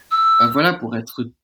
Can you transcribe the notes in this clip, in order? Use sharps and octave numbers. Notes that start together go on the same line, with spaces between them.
E6